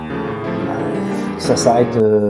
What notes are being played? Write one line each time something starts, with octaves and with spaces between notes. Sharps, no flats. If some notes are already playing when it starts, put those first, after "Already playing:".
Already playing: D#2
C#3 F3 A3
A2
F3 A3 C4 E4
C#3
E3 A3 D4 G4
G3
A#3 D4 G4
E2
C#3 E3 G#3 B3
A#2
F#3 A#3